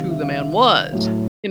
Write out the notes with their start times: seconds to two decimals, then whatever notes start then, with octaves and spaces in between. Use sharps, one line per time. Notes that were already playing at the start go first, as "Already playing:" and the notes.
Already playing: C3 D#3 G3 F5
0.10 E5
0.22 F5
0.34 E5
0.92 A2 F#3 A3